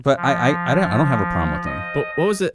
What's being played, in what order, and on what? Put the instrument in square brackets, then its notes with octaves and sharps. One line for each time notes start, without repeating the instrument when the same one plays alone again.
[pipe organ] F3
D#5